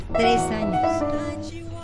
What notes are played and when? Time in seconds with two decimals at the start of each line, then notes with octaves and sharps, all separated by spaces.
0.10 E2 E5
0.22 F#4 F#5
0.36 E2
0.61 G#2 E5
0.73 F#5
0.83 E4 E5
0.89 G#2
1.00 D4 D5
1.14 G#2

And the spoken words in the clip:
tres años.